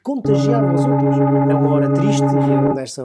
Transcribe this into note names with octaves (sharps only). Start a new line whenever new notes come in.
C#3 D4 G#4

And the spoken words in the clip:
contagiava os outros. É uma hora triste e eu nesta